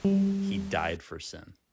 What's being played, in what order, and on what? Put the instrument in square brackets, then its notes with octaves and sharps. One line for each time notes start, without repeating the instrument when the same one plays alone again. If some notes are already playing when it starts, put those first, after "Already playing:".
[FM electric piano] G3